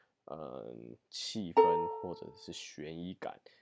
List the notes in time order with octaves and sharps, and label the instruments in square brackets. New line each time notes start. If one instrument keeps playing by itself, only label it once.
[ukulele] A4 A#5